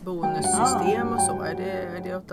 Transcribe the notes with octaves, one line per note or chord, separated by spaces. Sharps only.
F#3 G5
G2
F#5
F#3
G5
G2
F#3 G5
G2
F#3 G5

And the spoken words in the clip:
bonussystem ja. och så. Är det, är det åt